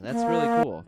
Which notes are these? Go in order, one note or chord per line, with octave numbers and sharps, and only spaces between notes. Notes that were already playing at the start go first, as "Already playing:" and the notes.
A#3